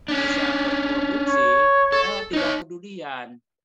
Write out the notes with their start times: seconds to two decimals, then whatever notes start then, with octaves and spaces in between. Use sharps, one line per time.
0.08 C#4 D4
1.24 C#5
1.92 A4
2.33 D#4 C#5